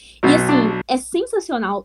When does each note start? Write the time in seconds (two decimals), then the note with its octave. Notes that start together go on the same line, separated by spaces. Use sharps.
0.23 B1 B2 F#3
0.49 D4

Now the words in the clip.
E assim, é sensacional.